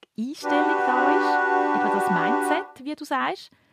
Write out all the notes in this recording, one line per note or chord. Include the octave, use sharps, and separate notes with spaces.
D4 F#4 G4 B4